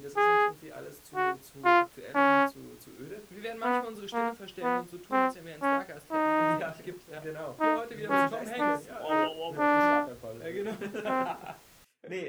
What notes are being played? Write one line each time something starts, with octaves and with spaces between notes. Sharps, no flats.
G#4
F#4
F4
C#4
B3
A#3
B3
C4
C#4
D#4
D#4
C#4
D4
D#4
D4
C4